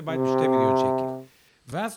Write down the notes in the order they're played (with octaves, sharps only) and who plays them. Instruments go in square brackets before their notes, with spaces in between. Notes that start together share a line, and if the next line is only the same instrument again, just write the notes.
[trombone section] C3